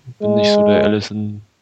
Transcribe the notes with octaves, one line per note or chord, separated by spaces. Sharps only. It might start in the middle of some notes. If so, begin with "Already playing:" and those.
G#3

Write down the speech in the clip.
bin nicht so der Alice in